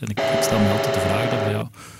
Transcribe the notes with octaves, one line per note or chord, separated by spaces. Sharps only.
G4 G#4 C#5 E5